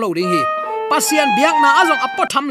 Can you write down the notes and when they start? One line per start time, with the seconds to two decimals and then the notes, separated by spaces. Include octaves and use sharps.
0.24 D#5
0.66 A4
1.06 G#5
1.52 A#5
1.85 G5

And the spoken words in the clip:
lo ding hi. Pasian biak na azong apo tham